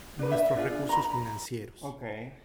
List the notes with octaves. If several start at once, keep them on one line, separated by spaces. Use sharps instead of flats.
D4 B4
E5
D4 F4 G#4
A#5 B5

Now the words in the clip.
nuestros recursos financieros.